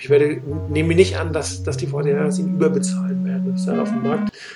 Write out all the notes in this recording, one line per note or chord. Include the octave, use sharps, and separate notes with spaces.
C3
F#2
F#2
F2
F#2
C3
C#3
D#3
F#3
A#3
G#3
A#3
A#3
G#3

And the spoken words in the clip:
Ich werde, nehme nicht an, dass, dass die 49ers ihn überbezahlen werden, dass er auf dem Markt